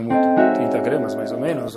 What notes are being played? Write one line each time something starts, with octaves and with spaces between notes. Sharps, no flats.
C4 A4 D#5
G#3 D#4 F#4 C#5 E5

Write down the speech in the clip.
é muito, 30 gramas mais ou menos,